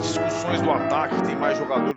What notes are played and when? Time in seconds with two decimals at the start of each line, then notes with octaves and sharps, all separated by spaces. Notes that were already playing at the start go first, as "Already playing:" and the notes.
Already playing: A#1 G#2 E3 G#3
0.16 E5
0.47 A1 G2 E3
0.80 E5
1.11 A1 A2 F#3 A#3
1.43 D#5
1.75 D#3 G3 A#3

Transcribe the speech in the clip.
discussões do ataque, tem mais jogador